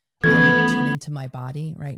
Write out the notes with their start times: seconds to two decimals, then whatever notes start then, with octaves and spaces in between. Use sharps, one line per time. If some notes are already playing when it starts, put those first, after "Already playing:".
0.24 E3 F3 A3 B3 C#4 F4 A4 G#6